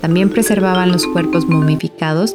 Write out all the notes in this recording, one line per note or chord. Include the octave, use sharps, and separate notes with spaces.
D#4
F4
F#4
G#4
F#4
F4
D#4
C4
D#4
C4
C4
D#3